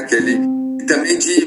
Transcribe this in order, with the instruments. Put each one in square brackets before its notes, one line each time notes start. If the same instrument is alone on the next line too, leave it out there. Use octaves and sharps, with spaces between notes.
[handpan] C4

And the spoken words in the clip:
Aquele, e também de,